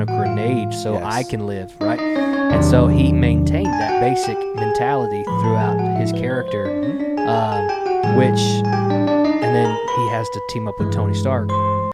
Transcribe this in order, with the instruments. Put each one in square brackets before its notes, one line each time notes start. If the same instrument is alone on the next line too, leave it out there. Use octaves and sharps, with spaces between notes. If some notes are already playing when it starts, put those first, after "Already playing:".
Already playing: [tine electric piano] A2 E3 G#3
F#4 F#5
F4 F5
D#4 D#5
D#4 D#5
C#4 C#5
C#4 C#5
E2 C3 D#3 F#3 D4 D5
A5
G#5
G5
F#4 F#5
G4 G5
G#4 G#5
A2 F3 G#3 B4 B5
A4 A5
G#4 G#5
F#4 F#5
E4 E5
B4
C5
C5
D4 D5
C#4 C#5
D4 D5
G#4 G#5
A4 A5
G#4 G#5
G4 G5
F#4 F#5
A2 E3 G3 G#4 G#5
G#5
G4 G5
D4 D5
D4 D5
D#4 D#5
G#4 G#5
A#4 A#5
B4 B5
G2 E3 G#3
C5 C6